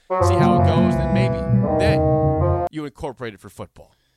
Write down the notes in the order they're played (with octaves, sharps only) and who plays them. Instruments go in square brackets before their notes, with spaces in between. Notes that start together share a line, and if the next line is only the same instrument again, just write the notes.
[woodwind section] F#3
[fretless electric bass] F#2 [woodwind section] F3
[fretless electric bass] C#3 F#3 A#3
[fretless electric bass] F#2 [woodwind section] E3
[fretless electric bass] C#3 F#3 A#3
C2
B2 G3
C2
B2 G3
[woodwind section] D3
[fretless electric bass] E1 [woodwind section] D#3
[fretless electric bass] E2 C#3
E1
E2 C#3
[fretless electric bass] F2 [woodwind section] F3